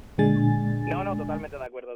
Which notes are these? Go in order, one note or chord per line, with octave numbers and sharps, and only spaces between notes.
A#2 D3 G#3 D4 G#5 A6